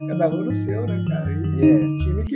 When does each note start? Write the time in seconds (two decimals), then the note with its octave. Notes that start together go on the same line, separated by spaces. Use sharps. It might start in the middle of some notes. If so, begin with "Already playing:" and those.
Already playing: D3 D#4
0.12 F3
0.32 F3
0.50 G#2
0.69 G#2
0.88 F3
1.07 D#3
1.25 F#2
1.44 D#3
1.63 D3 D#4
1.82 D3
2.00 D#2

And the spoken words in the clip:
Cada um no seu, né, cara? E yeah. É, o time que